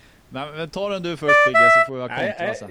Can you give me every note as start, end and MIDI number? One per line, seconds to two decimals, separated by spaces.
1.28 1.47 74
1.54 1.82 76